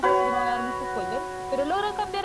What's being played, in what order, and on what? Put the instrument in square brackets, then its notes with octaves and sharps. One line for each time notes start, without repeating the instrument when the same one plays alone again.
[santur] F#4 B4 C#5